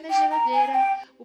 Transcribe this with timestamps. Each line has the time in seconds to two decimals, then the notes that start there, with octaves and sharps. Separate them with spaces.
0.09 G5
0.31 A#5
0.52 G#5
0.73 G5